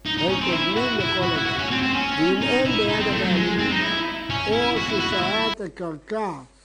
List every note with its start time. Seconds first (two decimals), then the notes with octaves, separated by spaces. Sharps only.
0.05 D#4
0.18 D#4
0.29 C#4
0.41 C4
0.52 E4
0.77 F#4
1.00 E4
1.23 F#4
1.37 E4
1.46 F#4
1.58 C#4
1.71 C4
1.82 C4
1.94 C#4
2.41 D#4
2.65 E4
2.88 D#4
3.00 C4
3.11 A3
3.24 F#3
3.35 G#3
3.59 C4
3.72 D#4
3.82 E4
4.30 C#4
4.52 E4
4.76 F#4
4.88 E4
5.00 F#4
5.12 E4
5.23 E4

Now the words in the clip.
הם קודמים לכל אדם. ואם אין ביד הבעלים לקח, או ששהה את הקרקע